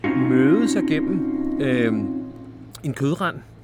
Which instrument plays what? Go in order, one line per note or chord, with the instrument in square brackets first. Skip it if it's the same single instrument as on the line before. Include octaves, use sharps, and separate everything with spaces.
[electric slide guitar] C4 C#4 D#4 F4 F#4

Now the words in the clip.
mødet sig gennem øh, en kødrand